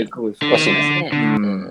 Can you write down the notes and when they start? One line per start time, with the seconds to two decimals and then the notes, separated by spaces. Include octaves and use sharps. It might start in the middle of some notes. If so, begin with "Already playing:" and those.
0.42 D3
0.55 D#3
0.67 D3
1.12 D3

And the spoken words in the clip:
ね欲しいですね。うん。